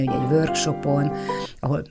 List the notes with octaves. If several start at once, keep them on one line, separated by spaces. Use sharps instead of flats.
G2 D3 G3 C4 G4 G5
F4 F5
G2 D3 G3 C4 G5
F5
G4 G5
B4 B5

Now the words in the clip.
hogy egy workshopon, ahol